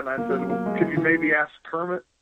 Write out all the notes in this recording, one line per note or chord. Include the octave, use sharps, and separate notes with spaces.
A#3
F#3
A#3
A#3
G#3
E3
E3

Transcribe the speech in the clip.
And I said, well, could you maybe ask Kermit